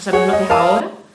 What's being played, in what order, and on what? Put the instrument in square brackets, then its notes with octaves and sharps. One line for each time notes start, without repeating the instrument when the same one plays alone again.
[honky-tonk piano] F#4 G#4 [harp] C#5
[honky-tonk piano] D#5
[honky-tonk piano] A#4 A5 [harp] F5 D#6